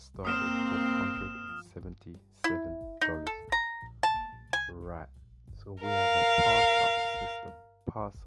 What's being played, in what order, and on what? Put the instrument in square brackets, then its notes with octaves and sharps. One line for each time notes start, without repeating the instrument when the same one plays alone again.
[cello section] A#3 C4 [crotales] D#6 F6 E7
[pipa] E4
D#4
A4
A#5
A5
G#5
[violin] A#4 F5